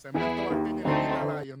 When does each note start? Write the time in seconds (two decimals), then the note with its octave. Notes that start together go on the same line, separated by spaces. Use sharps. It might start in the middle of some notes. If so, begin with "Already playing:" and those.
0.14 E2 E3 B3 E4 G#4
0.50 D#2 D#3
0.85 D2 D3 A3 C4 D#4
1.21 D3